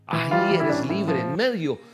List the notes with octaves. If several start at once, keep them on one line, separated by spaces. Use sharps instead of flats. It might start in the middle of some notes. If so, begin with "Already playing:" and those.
E3
G3 F4
E3
E4
C#4 D4
A2
F3